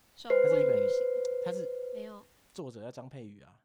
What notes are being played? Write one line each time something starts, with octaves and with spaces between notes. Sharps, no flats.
B4 C5 C7